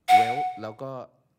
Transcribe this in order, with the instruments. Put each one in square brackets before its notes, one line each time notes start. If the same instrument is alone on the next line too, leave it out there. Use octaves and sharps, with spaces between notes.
[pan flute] F#5